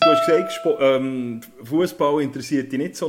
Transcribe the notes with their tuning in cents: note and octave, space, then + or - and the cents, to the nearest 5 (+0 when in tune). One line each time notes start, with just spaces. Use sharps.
E5 +10